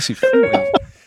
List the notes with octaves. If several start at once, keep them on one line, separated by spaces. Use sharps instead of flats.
C5
A#4
C#5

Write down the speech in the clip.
C'est fou. hein.